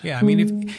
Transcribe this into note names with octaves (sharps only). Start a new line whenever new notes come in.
G#3